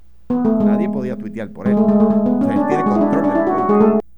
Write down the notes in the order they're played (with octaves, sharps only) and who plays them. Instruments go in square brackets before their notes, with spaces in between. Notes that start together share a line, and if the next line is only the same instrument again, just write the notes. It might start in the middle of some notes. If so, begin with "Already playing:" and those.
[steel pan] B3
A3
G#3
G#3
A3
G#3
A3
G#3
B3
C#4
D4
F#4
G#3 G#4
E4
D4
C#4
D4
E4
F#4
F#4
G#3 G#4
A3 A4